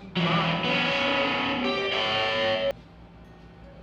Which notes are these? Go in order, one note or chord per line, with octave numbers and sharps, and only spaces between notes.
E3 F#3
B3 C#4
G4
C#5 E5